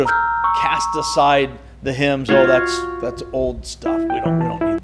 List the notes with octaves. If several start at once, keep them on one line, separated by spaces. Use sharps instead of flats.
A#5 E6 F6 G6
A#5 C#6 E6
F4 F#4 C#5 F5
E4
G5
E3
A5
E4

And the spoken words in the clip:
of cast aside the hymns, oh, that's, that's old stuff. We don't, we don't need